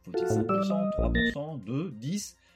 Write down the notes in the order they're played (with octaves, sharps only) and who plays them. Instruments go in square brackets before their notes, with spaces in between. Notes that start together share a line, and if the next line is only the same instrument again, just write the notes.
[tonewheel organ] F4 F#4 A4
[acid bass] A2
[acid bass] G3 [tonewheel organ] D5 E6
[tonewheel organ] D#5
[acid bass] A#1
[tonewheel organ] A#3 A6 A#6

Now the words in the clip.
Faut-il 5%, 3%, 2, 10